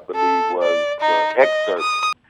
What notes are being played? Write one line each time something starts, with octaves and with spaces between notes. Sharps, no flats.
A4
D5
D#4
D#5
D#6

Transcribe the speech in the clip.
believe, was the excerpt.